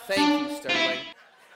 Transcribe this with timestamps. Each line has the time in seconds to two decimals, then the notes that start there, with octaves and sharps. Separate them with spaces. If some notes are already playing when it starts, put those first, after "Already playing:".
0.17 D4
0.69 F4
0.75 E4